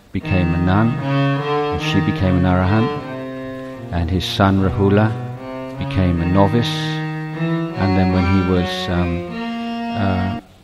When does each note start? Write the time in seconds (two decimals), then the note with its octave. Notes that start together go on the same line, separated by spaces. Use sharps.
0.22 D#3
1.01 C#3
1.40 D3
1.80 D#3
2.20 C#3
2.59 D3
2.99 C3
3.78 A#2
4.57 B2
5.35 C3
5.75 C#3
6.15 D#3
7.33 E3
7.72 F#3
8.13 G3
8.52 F#3
8.91 F3
9.31 A#3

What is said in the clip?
became a nun, and she became an arahant, and his son Rahula became a novice, and then when he was, um, uh,